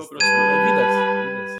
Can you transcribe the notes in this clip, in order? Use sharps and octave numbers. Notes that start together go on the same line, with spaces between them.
G3 B4 A5 G#6 D#7